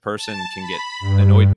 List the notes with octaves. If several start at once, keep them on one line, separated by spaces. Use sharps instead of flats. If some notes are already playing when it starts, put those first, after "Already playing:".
A5
B5
G2